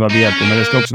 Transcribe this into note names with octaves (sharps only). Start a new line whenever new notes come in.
D#4
C#4
A#3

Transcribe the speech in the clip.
vara behjälplig. Men det ska också